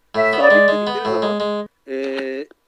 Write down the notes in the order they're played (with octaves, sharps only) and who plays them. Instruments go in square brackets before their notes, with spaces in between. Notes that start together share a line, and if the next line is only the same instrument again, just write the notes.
[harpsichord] A2 [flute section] E5
[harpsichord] B3
[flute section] D5
[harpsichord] G#3
G#3
B3
A2
G#3
G#3